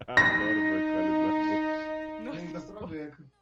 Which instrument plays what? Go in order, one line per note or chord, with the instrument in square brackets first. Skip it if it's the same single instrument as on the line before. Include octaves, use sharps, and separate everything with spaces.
[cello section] D#4 [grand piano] A#6